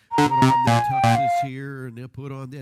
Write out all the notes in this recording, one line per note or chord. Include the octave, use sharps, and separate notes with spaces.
A#5
D3
A#5
C3
A#5
A#2 G#5
G5
A#2
F5